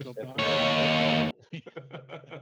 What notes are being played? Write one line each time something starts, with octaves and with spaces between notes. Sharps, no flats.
D#2 C#5